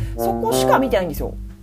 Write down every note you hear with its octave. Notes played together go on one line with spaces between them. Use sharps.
A#2
C3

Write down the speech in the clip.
そこしか見てないんですよ。